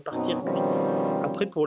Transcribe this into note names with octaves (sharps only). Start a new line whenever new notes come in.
F#2 B2 F#3 B3 C4 D#4
B2 D#3 F3 G3 C4 C#4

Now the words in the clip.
partir. Et puis, après, pour